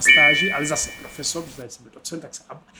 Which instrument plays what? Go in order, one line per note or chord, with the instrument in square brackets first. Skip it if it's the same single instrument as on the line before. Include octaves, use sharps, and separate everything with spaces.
[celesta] A6 A#6 C#7 D7 F#7